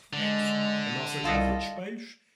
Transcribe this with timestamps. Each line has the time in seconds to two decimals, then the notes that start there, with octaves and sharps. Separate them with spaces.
0.13 D3 G#3
1.24 C2 F4 A4 D#5